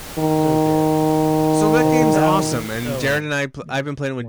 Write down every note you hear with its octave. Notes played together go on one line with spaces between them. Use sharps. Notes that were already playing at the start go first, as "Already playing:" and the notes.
D#3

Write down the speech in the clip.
so good. So that And game's awesome, and so Jared and I, pl- I've been playing with.